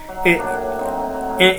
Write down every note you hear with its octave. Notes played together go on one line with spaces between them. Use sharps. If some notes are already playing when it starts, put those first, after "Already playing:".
Already playing: D#4
F#3
A#2
A2 D4 F#4
A2
A2
C4 D#4
F#3
A2
F#3
A2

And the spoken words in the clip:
it and,